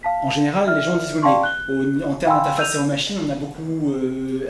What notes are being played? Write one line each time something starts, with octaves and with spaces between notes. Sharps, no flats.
F5 A5 B6
D5 E5 F6
D5 F5 G5 A5 C6 C#6
F#6 G7
F5 G5 G#5 B5 C6 E6
E6 G6 D#7 F7